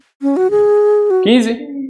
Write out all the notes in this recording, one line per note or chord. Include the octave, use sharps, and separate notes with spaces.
C#4
F#4
G#4
F#4